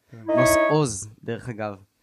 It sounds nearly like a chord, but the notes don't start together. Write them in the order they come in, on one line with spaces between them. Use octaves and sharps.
E4 D#4 E5 C#5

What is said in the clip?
כן. מוס עוז דרך אגב